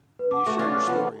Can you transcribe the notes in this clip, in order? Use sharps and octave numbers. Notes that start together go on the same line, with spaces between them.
B4
F#5 A5 D6
A3 F#4
C#4 D4 F4
D6 F6 F#6
F3 B3 F#5